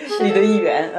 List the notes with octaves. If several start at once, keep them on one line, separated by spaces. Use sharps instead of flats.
G#4
F#4
A4